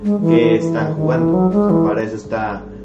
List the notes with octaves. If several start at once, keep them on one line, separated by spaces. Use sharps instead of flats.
G#3
E3
E3
E3
D#3
D#3
E3
F#3
G#3
E3